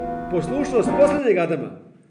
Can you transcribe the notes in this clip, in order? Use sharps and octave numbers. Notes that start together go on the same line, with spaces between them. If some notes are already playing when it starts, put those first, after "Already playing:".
Already playing: E2 A3 F4 F#4 B4
F#4
F#2 D#3 F#3 A#3 D4